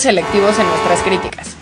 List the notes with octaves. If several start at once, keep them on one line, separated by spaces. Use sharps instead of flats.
G2 C#3 A3 D4 F#4